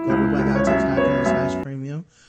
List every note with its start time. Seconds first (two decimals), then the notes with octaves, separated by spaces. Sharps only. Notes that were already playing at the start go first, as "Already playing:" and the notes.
Already playing: E4
0.10 C#2
0.39 C#2
0.55 C#5
0.67 F#2 E5
0.97 B3 C#5
1.26 F#2 E5